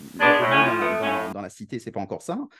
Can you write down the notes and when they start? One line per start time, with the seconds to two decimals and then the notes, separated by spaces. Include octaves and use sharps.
0.20 G#3 B3 D4
0.41 A2
0.51 C#4
0.62 F3
0.81 A3 B3
1.02 A2 C#4